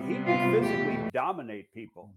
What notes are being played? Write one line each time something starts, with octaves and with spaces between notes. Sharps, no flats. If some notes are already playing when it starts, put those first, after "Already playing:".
Already playing: C3 G3 B3
F4
E2 B2 A3 G4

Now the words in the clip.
mean, he can physically dominate people.